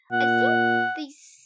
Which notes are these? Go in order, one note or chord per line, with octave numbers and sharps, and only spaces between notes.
A#2 F#5